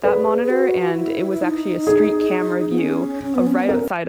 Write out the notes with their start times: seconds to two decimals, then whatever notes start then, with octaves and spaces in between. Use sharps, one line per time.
0.04 G#4 B4
0.43 G#4
0.50 F#4
0.95 E4
1.31 E4
1.41 D#4
1.87 G#4
2.70 B3
2.78 C#4
3.24 C#4
3.35 B3
3.47 C#4
3.63 B3
3.69 C#4 A#4